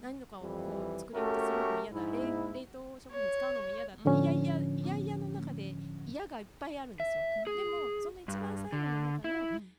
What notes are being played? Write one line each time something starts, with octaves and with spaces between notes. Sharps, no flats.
F2 E3 G3
A3 C#4 F#4 G4 A4 A#4
G#2 E4
C#5
A2 D3 F3 C#4
E5
G#4
G2
D3
E4